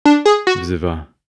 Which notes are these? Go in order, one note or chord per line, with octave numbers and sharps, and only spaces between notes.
D4
G#4
F#4